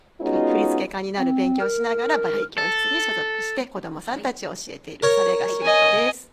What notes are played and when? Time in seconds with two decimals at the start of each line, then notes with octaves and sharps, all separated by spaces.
0.21 G#3 B3 C#4 D#4 F4 F#4
1.18 C4
1.60 A#4
2.58 A4
5.03 A#4 C#5
5.62 D#5 G#5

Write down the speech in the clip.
はい、振付家になる勉強をしながらバレエ教室に所属して子どもさんたちを教えている、それが仕事です。